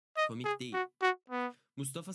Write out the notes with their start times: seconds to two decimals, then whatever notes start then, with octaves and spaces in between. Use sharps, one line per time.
0.17 D#5
0.45 G#4
0.74 F#4
1.02 F#4
1.30 B3